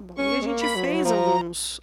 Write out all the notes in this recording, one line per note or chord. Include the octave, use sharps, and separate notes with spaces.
C#4 C#6
G#3
A#3
B5
F#3
F3
F#3
F3 A#5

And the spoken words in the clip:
bom. E a gente fez alguns,